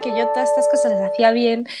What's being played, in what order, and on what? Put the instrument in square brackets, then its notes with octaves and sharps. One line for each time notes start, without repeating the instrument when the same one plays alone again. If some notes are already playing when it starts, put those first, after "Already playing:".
[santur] A4 D5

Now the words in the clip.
que yo todas estas cosas las hacía bien,